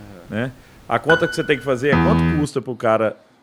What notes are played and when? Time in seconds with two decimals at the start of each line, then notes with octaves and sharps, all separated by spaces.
1.10 F#6
1.92 E2